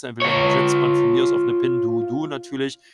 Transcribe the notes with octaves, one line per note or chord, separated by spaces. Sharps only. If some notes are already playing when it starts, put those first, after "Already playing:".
F4 C#5